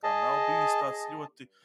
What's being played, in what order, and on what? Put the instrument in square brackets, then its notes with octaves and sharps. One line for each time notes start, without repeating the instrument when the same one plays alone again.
[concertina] G#4 D#5 A5